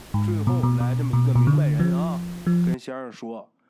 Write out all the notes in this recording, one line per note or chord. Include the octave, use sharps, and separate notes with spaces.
G#2
B2
B2
B2
B2
B2
D3
F3
F3